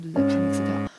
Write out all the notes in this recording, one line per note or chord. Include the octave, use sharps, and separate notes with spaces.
G#2 C#4